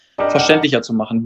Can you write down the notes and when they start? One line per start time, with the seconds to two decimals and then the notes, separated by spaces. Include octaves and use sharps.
0.18 G3 D4 G4 A#4 D#5
0.37 F#5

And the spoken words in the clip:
verständlicher zu machen.